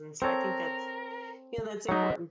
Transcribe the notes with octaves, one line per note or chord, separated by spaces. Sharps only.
C4 A4 A#4 C#5
F#3 D#4 D#5 F#5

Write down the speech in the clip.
And so I think that's, you know, that's important.